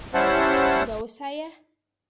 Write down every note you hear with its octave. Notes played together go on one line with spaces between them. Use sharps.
G3 C#4 E4 C5 F#5 A5